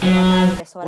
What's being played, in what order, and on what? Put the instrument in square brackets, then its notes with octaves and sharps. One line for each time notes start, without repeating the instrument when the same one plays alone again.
[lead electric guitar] F#3